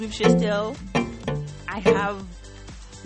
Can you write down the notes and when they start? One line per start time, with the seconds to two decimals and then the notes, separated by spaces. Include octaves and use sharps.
0.24 F3 A#3 B3 F4 A4
0.95 D#2 A#3 F4 G5
1.28 D2
1.86 A#1 D#2 A3 A#3 D4 A#4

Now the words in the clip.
with Shestel, I have